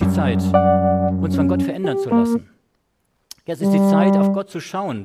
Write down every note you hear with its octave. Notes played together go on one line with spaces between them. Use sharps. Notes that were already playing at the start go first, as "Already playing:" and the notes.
F#2 G3
D5 F#5
C#4
G4
A#3 A#4
G3